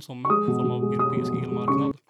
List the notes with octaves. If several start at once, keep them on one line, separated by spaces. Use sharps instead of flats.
C#6
G#3 D#6
B2
B2
G#3
G#3 D#6
B2
B2
G#3
C#3 C#6